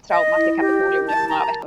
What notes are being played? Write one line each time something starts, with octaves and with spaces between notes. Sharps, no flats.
D#5
E4
G4
A#4
A5
A#5